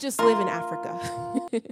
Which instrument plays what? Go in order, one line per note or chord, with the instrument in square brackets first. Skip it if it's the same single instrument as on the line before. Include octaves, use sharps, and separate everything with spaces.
[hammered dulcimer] F4 [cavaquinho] A#4 C6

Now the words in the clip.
just live in Africa